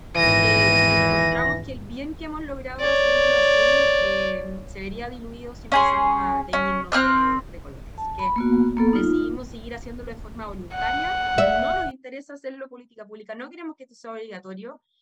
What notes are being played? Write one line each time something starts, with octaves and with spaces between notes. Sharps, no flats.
G#1 E2 A#2 E3 A#6 D#7
C#5 D5
C#4 G#4 C6
C#4
C4 G#4 F6 F#6
A5
B5
A#3 B3 F#4
A#3 B3 A4
D#4 F4
F#5
E5